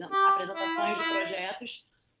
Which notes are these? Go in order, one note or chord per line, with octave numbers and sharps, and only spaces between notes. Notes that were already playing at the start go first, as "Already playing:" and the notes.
G4
E4
F4
E4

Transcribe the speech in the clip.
apresentações de projetos